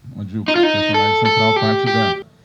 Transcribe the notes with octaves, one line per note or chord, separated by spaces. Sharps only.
D#4
F4
D#4
A4
A4
G4
G4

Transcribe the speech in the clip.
onde o personagem central parte da,